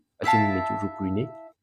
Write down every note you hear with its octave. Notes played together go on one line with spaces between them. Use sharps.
E4 E5 F5 A5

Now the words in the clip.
achunung le ju rukri ne